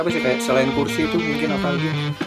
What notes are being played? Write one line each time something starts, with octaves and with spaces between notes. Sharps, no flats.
A#3
A#3
A3
A3
A#3
G3
F3
D#3
D3